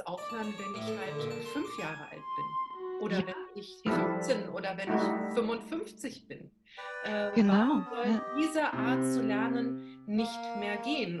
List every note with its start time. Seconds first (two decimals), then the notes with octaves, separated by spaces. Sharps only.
0.18 D5
0.30 A5
0.43 C#5
0.58 D6
0.74 A2
0.87 A4
1.05 D3
1.19 A#2
1.30 A5
1.45 C6
1.65 D6
1.78 G#5
2.19 C6
2.74 F#4
3.87 F3 G3 E4 A4 B4
4.87 G3 A3 D#4 E4 F#4
6.78 B4 D5 G5
7.46 C#4 A5 D#6
7.86 B3
8.12 G4 D#5
8.73 C3
10.18 A#3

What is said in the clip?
aufhören, wenn ich halt fünf Jahre alt bin? Oder ja, wenn ich ja. 15 oder wenn ich 55 bin. Äh, genau. Warum soll ja. diese Art zu lernen nicht mehr gehen?